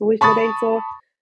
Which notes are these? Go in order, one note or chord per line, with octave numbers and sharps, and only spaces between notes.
A5 B5 C#6 D#6 A6